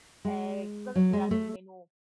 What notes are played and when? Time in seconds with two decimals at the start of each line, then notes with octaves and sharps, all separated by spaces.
0.25 G#3
0.95 F#3
1.13 G#3
1.31 A3